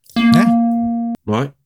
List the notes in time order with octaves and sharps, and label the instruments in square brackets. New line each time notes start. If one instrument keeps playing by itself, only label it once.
[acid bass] A#3